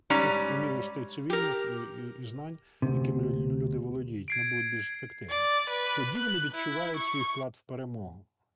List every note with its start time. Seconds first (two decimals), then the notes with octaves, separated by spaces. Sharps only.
0.10 G#2 G3 C#4 D5 A#5
1.30 G4 A#4
2.82 D2 C3
4.28 G#6 C7 D7
5.29 D5
5.69 B4
6.18 F#6
6.54 E4
6.97 C#6